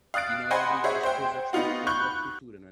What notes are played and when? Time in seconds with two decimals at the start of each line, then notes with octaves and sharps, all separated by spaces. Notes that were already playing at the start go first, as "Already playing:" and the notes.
0.14 F5 D#6 F#6 A6 D7
0.51 C5 D#5 F#5 G#5 B5 C6
0.84 G#4 C5 C#5 E5 F#5
1.03 C5 G5
1.53 B3 D#4 F4 F#4
1.87 B5 C#6 F#6 G6